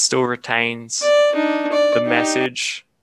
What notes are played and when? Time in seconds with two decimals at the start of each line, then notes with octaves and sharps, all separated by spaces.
1.02 D5
1.33 D4 D#4
1.72 D5
2.06 D#4 G4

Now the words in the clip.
still retains the message